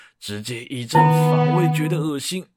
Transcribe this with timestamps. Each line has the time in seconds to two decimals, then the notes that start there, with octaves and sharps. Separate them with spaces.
0.95 D#3 B3 E4